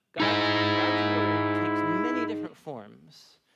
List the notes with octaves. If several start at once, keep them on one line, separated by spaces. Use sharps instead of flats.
D#4 E4 G#4 D#5